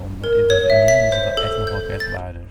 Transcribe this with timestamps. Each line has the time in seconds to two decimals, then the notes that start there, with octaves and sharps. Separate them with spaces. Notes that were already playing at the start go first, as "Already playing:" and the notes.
0.24 A#4
0.50 C#5
0.70 E5
0.88 B6
1.12 C5
1.37 A4
1.67 G6
2.00 A6